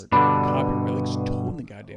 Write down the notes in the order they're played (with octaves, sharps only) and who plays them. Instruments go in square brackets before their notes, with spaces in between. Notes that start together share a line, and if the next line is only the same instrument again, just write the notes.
[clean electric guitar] G2 B2 [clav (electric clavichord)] D3 D4 [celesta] B5